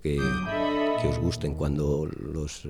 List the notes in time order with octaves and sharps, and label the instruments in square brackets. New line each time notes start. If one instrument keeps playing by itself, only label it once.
[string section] G1 F#3 D6 D#6 G6
D4 A4 D#5 E5 B5
A#2
D#2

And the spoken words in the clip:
que, que os gusten cuando los